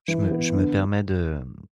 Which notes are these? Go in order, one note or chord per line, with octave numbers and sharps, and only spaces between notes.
E3
B3
D3